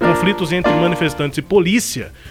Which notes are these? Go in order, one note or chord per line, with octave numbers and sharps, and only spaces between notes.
F3 A#3 D4 A#4 D5
A#3 D4 F4 D5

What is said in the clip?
Conflitos entre manifestantes e polícia